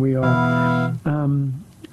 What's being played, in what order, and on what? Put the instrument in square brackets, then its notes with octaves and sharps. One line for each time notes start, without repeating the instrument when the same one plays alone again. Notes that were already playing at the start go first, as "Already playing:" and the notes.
[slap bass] B2 E3 [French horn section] B3 [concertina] E4 F5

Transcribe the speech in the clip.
we are. Um,